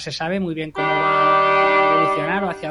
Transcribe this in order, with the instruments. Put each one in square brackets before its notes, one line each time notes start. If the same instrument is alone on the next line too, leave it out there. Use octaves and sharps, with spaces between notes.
[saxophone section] G3 D4 D#4 G4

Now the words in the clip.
se sabe muy bien cómo va a evolucionar o hacia